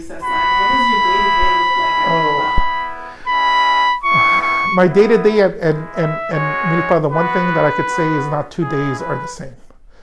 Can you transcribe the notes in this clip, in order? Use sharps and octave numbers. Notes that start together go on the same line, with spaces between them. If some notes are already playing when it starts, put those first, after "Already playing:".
B3 F#4 B5
B3 E4
G#3 C#4 E4
B3 E4
G#3 C#4 E4 B5
B3 E4 C#6
C#6
B3 E4
G#3 E4
E5
G#3 C#4 F#4 C#5
B3 F#4 B4
B3 F#4
G#3 C#4 E4 G#4
B4